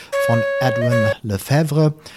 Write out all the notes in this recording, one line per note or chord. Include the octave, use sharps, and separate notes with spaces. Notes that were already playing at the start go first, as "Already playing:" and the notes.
C#5
D#5
C#5